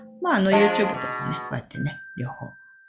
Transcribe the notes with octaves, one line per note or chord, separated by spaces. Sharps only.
F3 G#3 D4 D#5 A5
B2